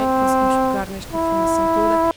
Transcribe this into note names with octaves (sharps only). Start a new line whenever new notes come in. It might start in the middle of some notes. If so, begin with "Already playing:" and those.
Already playing: C4
E4